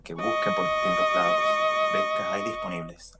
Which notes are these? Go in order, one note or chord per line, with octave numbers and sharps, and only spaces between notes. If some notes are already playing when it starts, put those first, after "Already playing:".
D#5 C#6